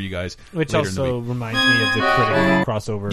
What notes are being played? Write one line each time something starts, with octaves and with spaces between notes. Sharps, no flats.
C4 D#6 G#6
F#4 G4 C#5 D#5
F#2 C#3 E4 G#4 A5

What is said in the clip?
you guys. which later in the also week. reminds me of the Critic crossover,